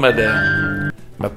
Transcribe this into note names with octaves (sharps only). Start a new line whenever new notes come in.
D3 A6
G6
F6
G2 G6
D3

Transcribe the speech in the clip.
met, eh met